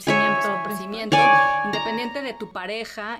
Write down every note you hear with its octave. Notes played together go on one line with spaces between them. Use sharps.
C#5 E5 G#5
C#5 D5 G#5
A#5